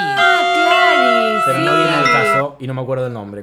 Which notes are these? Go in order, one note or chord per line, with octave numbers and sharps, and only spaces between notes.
F#4 F5 D#6 F6 G7
E5 F#7
B4 F6 G#6
E6 B6 C7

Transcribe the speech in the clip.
Ah, Clary. Pero sí. no viene al caso y no me acuerdo el nombre.